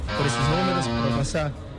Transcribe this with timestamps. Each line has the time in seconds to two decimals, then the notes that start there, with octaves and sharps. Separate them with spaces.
0.08 G#2
0.20 A#2
0.51 C3
0.83 A#2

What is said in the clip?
por esses números, por alcançar